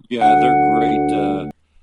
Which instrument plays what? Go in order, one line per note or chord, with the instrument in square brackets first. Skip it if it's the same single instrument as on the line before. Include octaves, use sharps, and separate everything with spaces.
[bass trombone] D2 [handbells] F#5